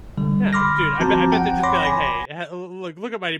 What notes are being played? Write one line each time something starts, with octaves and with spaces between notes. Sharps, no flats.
D3 G3
B5 C6 D6 F6 A#6
F3 C4 F#4 A5 A#5 G6
F#5 G5
C#5 B5 C6 D6 A#6
G#5 B5 A#6